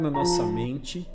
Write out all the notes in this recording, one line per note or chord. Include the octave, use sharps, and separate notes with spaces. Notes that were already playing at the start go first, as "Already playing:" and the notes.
A#5
F3 A5